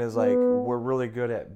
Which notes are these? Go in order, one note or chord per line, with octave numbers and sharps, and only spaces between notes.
B3